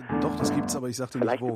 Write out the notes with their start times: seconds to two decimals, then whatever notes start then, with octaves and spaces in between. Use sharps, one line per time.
0.09 E2 D3 A3 D4
0.39 G1 G2 D3 A3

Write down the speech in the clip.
Doch, das gibt's, aber ich sagte nicht wo.